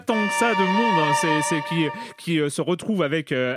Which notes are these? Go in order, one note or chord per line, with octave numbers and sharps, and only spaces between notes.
D5 A#5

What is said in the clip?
tant que ça de monde, hein, c'est c'est qui qui euh, se retrouve avec euh,